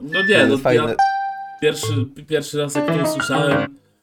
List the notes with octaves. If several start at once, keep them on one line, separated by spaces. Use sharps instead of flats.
A6
G5
A2
D4
E3
D#4
F6
D#3
G#1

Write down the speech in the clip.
No nie, no Fajne- ja pierwszy, pierwszy raz jak to usłyszałem